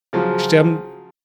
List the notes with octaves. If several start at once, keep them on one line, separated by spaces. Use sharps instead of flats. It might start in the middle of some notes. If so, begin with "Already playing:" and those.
C#3 F3 F#3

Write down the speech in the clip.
sterben